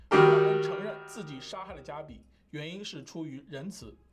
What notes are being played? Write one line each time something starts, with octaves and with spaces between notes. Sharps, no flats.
D#3 G3 F#4 G4 A#4